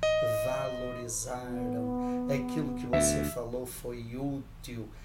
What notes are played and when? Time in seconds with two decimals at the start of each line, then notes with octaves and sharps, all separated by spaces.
0.03 D#5
1.40 B3
2.93 D2 E5